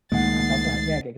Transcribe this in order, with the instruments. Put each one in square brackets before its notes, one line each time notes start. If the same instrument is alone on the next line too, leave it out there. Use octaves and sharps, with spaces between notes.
[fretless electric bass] C#2 A2 D#3 [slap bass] G#3 [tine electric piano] A#3 F#5 [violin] A6 C7